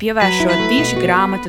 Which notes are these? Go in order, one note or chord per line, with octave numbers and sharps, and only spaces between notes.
F#3 B4
E4
B4
A3
B2
F#4
B3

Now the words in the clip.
pievēršot tieši grāmatu